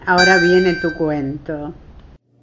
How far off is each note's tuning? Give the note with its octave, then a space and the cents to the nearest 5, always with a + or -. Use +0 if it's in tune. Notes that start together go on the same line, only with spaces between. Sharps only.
G5 -10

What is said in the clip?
Ahora viene tu cuento.